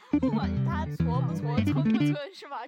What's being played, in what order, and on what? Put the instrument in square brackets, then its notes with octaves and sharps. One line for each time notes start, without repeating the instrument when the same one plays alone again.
[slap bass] E2 D4
C4
D3
A3
E2 G3
C3
E2
D3
E2 E3
C3
G2
D3
G2 A3
D4
D3 C4
G2 A3
C4
D3 D4